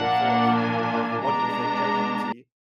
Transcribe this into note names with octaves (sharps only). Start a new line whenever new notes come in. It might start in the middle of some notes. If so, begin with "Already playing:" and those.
Already playing: A#2 F3 A#3 D4 F#5
G#5
B2 G#3 D4 A#5